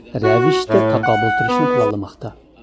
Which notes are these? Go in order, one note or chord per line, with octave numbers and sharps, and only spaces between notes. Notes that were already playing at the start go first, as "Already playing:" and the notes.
F#4
A2
F#5
B3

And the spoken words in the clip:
рәвіште тақабыл тұрышын.